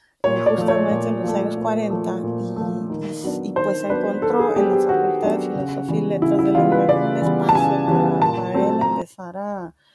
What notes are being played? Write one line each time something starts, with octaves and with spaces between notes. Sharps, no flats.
A#2 C#5
D5
F3 A3
C#5
A#2
F3 A3
A#2
F3 A3
A#2
F3 A3
D#3
F#3 B3 D4
D#3 C5
F#3 B3 D4 B4
D#3 A4
G#4
F#3 B3 D4 G4
G4
D#3 F#4
F#3 B3 D4
C#3
E3 G3 B3
C#3 E4
E4
E3 G3 B3 F4
B4
C#3 D5
E3 G3 B3
A5
C#3 G#5
E3 G3 B3
A#2 A5
F#3 A3 C4
A#5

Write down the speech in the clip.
justamente en los años 40 y, y, y, pues encontró en la Facultad de Filosofía y Letras de la UNAM un espacio para, para él empezar a